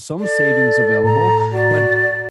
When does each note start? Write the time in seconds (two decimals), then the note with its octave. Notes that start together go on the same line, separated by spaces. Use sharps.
0.19 A4 D5
1.03 A2 A#5
1.53 F#4 D5